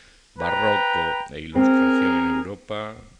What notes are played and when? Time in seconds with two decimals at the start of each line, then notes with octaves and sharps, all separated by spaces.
0.39 B4 G5 A#5
1.55 C4 G#4 A#4